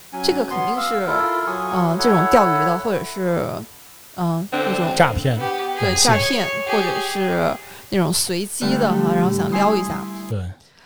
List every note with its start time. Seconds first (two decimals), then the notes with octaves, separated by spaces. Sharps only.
0.13 F#3 C#4 G#5
0.50 B3 C6
0.77 F5 E6
1.08 E4 F4 A4 A#4
1.47 F#3 G#5 C#6 D#6
1.99 E4 A4 C#5 F#5
4.53 D3 C4
5.36 B3 G4
5.76 G#4
6.11 C#5
6.66 G4 G#4
8.61 D3 G3 A3
9.52 E4 G#5 C6 D#6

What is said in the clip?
这个肯定是，呃，这种钓鱼的，或者是，嗯，那种诈骗，对诈骗，或者是那种随机的哈，然后想撩一下。对，